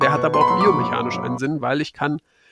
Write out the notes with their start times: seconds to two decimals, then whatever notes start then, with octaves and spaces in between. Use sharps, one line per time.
0.01 B2 C#6
0.17 B2
0.34 B2 C6
0.41 B5
0.48 F#3 C6
0.61 D6
0.66 B2 C#6
0.82 F#3
0.98 B2
1.14 F#3